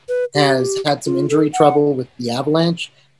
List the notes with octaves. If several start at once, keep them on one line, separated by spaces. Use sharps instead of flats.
B4
G4
F4
A4
F#5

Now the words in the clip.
has had some injury trouble with the Avalanche.